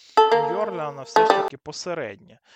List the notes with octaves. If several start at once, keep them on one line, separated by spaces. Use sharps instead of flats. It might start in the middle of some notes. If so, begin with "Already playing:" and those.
A4
A#3
A3
G3